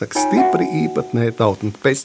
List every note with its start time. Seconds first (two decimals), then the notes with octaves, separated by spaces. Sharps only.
0.15 D#4 F4 C#5 G5 G#5
0.36 F#4 E5 F#5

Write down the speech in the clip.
saku, stipri īpatnēji tauta. Pēc